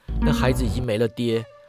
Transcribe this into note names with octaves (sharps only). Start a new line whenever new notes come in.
A1
A#3
B1
G#1
F1